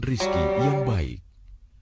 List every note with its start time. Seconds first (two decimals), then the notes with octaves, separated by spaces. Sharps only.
0.20 F#3 G3